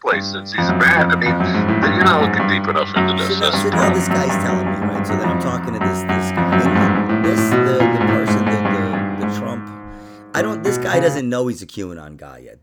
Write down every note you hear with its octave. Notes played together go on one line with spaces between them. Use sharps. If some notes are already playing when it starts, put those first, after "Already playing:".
G2
F2
F#2
F2
F2
F#2
G#2
A2
G2
F#2
G#2
G2
F#2
G2
F2
F#2
F#2
G2
F#2
G2
G#2
G2
F#2
F2
F#2
F#2
F2
F#2
G2
G#2
G2
G#2
A2
A2
A2
B2
A#2
G#2
A2
G#2
G#2
G2
G2
G#2
A2
B2
C#3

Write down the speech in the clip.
place, since he's a bat. I mean, you know, it could deep enough into this. So now, so now this guy's telling me, right? So then I'm talking to this this guy, and this the the person the the the Trump. I don't. This guy doesn't know he's a QAnon guy yet.